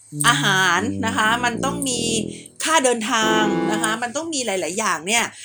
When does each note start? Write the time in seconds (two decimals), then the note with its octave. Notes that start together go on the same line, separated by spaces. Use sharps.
0.12 D3
0.77 G2
1.24 C2
1.53 A#1
1.90 E1
3.22 F2 E3